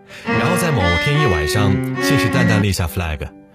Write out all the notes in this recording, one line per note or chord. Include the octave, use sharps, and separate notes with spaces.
A2 A#3
D4
F#4
C3
C#4 F#4
F3 C#4